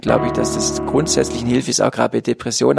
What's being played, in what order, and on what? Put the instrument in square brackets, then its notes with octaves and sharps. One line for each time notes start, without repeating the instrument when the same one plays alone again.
[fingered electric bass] D2 G#2 D3 [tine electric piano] E4 F#4 D#5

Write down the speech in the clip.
Glaube ich, dass das grundsätzlich eine Hilfe ist, auch gerade bei Depressionen.